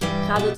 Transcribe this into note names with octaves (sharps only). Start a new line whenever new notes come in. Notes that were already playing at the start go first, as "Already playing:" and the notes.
G2 E3 G3 G4 G5
B2 A3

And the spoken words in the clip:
Gaat het